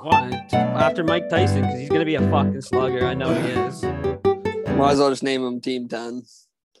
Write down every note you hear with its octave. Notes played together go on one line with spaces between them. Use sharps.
A5
G5
B2 F#3 A3 D4 F#5
E5
D5
G2 D3 G3 B3 E4 F#5
F#5
G4
G2 D3 G3 B3 E4
F#4
G4
F#4
E2 C#3 E3 F#4
E4
F#4
E2 C#3 E3 F#4
G4
G4
A4
E2 C#3 G3 B3 D4